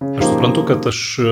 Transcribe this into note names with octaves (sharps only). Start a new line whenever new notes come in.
C#3
F3 A#3 D#4 G4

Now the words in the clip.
aš suprantu, kad aš